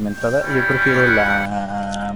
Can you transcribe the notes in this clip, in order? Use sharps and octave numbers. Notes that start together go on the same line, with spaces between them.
G5
G3 C#4 E4
F#5